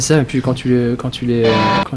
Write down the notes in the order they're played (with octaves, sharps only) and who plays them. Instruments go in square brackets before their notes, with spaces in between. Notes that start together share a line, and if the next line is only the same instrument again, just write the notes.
[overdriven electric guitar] G2 E3 [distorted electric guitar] D5 B5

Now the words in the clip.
ça, et puis quand tu, les, quand, tu les, quand